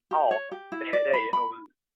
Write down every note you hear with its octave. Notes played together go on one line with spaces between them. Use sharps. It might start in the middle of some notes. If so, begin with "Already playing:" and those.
G4
C#5
G4
E4
D5
B5
B5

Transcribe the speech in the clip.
Ja, det, det är ju nog...